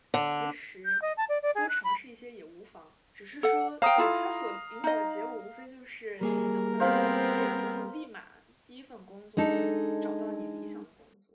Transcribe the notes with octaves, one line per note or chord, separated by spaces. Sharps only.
D3
G6
D#5
A5
D5
D5
G#4
F#6
B5
A4 F#5
C5 F5 G5 A#5 D#6
E4 F4 A4
D#4 D#5
G3 A#3 G#4 A#4
B3 C4 C5 F5 B5
G#3 D4 D#4 A4